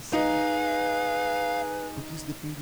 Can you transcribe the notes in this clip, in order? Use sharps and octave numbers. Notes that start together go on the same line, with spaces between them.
D#4 G#4 B4 F5